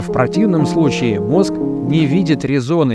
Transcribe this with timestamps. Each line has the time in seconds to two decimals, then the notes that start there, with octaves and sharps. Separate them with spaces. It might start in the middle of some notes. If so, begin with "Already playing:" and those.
Already playing: F3
0.08 G#3
0.34 D#4
0.59 F3
0.84 A#4
1.10 G#3
1.34 D#4
1.61 C#3
1.86 F3
2.11 C#4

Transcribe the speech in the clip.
в противном случае мозг не видит резона,